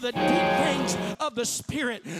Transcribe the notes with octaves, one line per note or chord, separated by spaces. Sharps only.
D#2 F3 F#3 G#3 D#4 G#4 C#5 G5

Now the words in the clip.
the deep things of the Spirit?